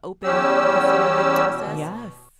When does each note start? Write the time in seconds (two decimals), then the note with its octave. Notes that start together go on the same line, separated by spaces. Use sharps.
0.24 E2 G3 C#4 G4 E6
1.49 B2